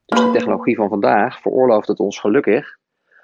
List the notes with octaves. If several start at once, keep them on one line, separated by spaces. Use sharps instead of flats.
A#3 B4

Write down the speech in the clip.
Dus de technologie van vandaag veroorlooft het ons gelukkig